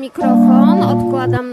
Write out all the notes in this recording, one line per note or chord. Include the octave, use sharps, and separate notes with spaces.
G3 A#3 D4
A#2